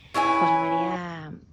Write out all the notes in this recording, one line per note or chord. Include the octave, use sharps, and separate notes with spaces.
C#4 E4 B4 G#5